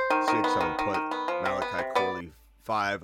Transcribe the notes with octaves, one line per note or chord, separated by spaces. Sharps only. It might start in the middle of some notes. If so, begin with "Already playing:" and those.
Already playing: C5
D#3
D#3
B3
D#3
D#3
D#3
B3
F3
C3
B3
C3
B3 D5